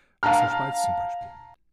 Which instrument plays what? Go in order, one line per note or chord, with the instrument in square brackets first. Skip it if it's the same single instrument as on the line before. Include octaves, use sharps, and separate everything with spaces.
[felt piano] F5 A5 A#5 F6